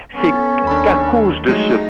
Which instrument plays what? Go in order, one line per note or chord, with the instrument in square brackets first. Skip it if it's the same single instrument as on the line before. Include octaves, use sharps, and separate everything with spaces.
[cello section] B3 A4 [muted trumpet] C#4
[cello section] D#2 [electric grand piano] D4 A4 B5
[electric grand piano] F#3 G#3 [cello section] A3 D#4